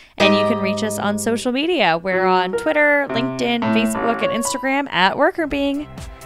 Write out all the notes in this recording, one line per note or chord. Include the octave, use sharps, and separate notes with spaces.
G#2 G4 D#5
F#3
A#4
C3
A2
A1
C#5
B5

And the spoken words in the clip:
And you can reach us on social media. We're on Twitter, LinkedIn, Facebook, and Instagram at workrbeeing.